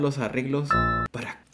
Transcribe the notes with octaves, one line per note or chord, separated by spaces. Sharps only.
A#1 E6 A6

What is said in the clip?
los arreglos para,